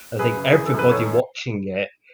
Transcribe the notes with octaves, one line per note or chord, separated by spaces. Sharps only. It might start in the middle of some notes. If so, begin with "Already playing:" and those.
F#2 G#4 B4
C#3
E3 G#4
A4
F#2
B4
D#3 A4 C#5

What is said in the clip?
I think everybody watching it